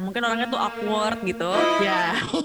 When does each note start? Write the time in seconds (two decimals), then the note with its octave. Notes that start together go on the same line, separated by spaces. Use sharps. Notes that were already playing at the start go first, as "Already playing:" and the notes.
0.24 A#3
1.51 F3 E4 D#5 B5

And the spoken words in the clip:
mungkin orangnya tuh awkward gitu ya